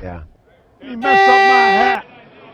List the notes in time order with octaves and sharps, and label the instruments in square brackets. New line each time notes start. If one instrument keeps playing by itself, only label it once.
[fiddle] G4